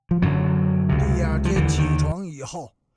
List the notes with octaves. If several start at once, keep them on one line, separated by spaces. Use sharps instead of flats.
F3
F#2 D3 F#3
C#2 C3
F3
D#2 D3 E3
D#3